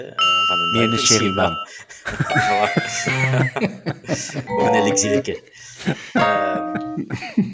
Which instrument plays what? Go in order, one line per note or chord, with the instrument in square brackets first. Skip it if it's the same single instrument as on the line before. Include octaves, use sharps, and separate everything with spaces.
[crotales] E6 F7
[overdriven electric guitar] F#5
F5
C3
[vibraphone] G3 A3 B4 A#5
B4 C#5 F5 F#5 A5 A#5
D4 B4 G5 C#6
C#4 G#4 D#5
[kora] D#4 C#5 F5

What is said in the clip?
Eh, van een Nee, een sherryman. of een elixierke. Ehm,